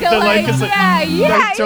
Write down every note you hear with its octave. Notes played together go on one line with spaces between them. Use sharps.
G#3
C3
G#5
F#3
B3
F2